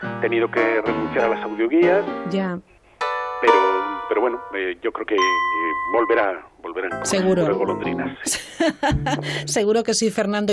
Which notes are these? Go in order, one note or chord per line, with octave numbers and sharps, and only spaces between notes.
A#2 G3 F#6
D#4 A#4 E5 C#6
D#2 B3 C#4
G#3 A#4 G#5 F6
F3 D4 G#4 B4
A#3 C#4 G4
A4 B4 D5 F#5
F4 A#4 B4 D5
C6 B6
A1 G4 C5 E5 G6
G#2 D4 A5 A#5 G#6
F#3 G3 A#3 B3 E4
G#1 G#2 A#4 C5 E5
F2 C3 B3 C#4 F4
D3 E4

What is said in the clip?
tenido que renunciar a las audioguías. Ya. pero pero bueno eh, yo creo que eh, volverá volverán como Seguro. las golondrinas Seguro que sí, Fernando.